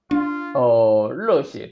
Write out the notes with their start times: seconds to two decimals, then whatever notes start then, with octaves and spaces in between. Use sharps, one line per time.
0.11 D4 F4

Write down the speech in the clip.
呃，热血。